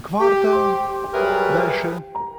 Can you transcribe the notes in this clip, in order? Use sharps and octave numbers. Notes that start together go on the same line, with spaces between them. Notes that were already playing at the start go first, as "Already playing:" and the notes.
G4
F#3 G3 G#4 A#4 B4 E5